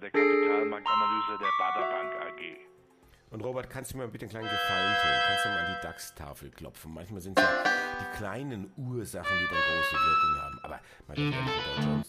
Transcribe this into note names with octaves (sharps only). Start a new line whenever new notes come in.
D4 G#4 A4 A#6 C7 D7
A#5 C6 E6
C#6 D6 B6
F#5
F#4 E5
B4 F5 B5 E6 G6 G#6
C4 D4 F4 E5 G5
B3 G4
D5
C#5
E6
D3
C3
A4
B4
D2